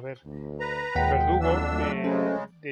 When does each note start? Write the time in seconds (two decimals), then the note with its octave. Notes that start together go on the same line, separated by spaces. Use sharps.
0.24 D2
0.60 B4 A#5
0.95 D#2 A#2 G#3 F#5 G5 B6
1.41 F2 E3 F#3 D4 E6
1.71 F#3 A3
2.04 C#3 G#3 C#4 A4 C5